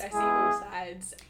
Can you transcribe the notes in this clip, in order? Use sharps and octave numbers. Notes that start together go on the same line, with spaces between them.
G#3 B3 E4 G#4